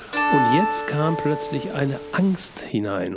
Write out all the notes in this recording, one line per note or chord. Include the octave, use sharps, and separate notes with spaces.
D4 A4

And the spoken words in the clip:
Und jetzt kam plötzlich eine Angst hinein.